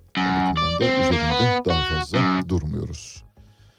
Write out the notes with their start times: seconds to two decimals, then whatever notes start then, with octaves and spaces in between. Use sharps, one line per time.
0.17 F#2
0.57 D5
0.82 C4
1.12 A#3
1.30 B3
1.70 F#4
2.15 F#2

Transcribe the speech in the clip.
O bakımdan da üzerinde daha fazla durmuyoruz.